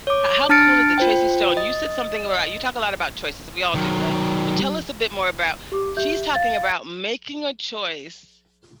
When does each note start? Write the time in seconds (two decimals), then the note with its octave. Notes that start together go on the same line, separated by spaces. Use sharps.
0.07 C#5 D6
0.49 D4 A5 F6 A6 C#7 D7
0.98 F4 C5 G5
1.57 D#5
3.74 D#3 F#3
5.72 G4 D6
5.97 G4 E5 G6
6.35 F5 A6